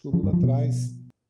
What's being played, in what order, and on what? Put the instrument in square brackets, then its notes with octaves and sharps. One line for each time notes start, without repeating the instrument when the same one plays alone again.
[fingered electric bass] F3
G2
F3
B2